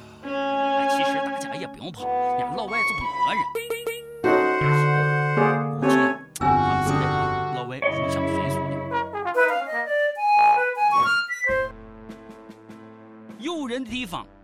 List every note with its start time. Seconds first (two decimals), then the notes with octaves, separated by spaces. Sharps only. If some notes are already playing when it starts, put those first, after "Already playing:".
0.25 C#4 G#5
1.99 B3
2.69 C#6
3.04 B5
4.24 C#4 D#4 F#4 A4 C5 F#5
4.61 D3
5.37 A#3 G#4 D5
5.82 A3 C4 C#4 G4 C#5 G#5
6.41 G1 F2 G3 E4 F#4 G#5 E6
6.86 D3 G3 G#4 D#6
7.82 F#2 C#3 E4 C#5 D#5
9.35 B4
9.49 F5
9.66 D#5
9.85 D5
10.16 G#5
10.55 B4
10.76 G#5
10.91 C#6
11.04 F6
11.29 B6
11.46 C5